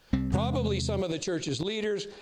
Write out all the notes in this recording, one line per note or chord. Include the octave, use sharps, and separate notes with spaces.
C2 G3 C4
E2 C3 G#3